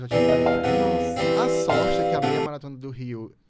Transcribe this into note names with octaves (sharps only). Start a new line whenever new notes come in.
E2 C3 E3 D5
D#5
F5
E2 C3 E3 F#5
E3 G3 C4
E3 G3 C4 F5
C3 F3 A3 F#5